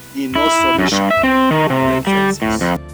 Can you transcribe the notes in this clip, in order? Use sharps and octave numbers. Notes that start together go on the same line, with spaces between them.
E4
F#2
G2
E5
C4
D#3
C3
G3
A2
F2